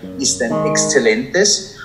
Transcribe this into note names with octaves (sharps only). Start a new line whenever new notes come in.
F#2
D#3 G#3